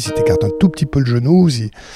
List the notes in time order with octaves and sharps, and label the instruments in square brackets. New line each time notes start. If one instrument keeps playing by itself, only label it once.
[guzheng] D#4 A#4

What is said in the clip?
Si tu écartes un tout petit peu le genou, si...